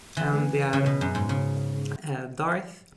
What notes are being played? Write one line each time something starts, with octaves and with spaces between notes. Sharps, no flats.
E3
C#3
B2
F#2
G#2
C#3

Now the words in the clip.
Eh, Det är eh, Darth,